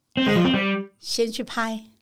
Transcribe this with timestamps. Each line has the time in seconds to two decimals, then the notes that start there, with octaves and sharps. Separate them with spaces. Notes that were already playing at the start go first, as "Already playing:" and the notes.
0.17 C4
0.26 G#3
0.36 F3
0.45 C4
0.54 G3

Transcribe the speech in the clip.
还好，先去拍，